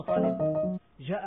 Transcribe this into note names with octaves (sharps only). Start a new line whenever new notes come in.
D#5
F#3 A3 C4
E5
D#3 D#5
D#5
F#3